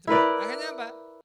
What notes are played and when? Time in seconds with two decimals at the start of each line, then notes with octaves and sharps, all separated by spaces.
0.07 E4 A#4 B4 D5